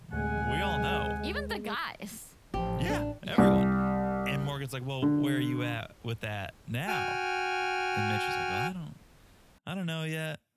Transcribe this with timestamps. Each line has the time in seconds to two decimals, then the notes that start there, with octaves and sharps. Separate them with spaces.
0.13 D2 C3 G#3 G#4 F#5 G#5
2.54 A1 F3 G4
2.89 D4
3.38 C2
5.02 D3
6.88 F#4 G5 G#5 F6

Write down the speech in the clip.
We all know. Even the guys. Yeah, everyone. And Morgan's like, well, where are you at with that now? And Mitch is like, oh, I don't, I don't know yet.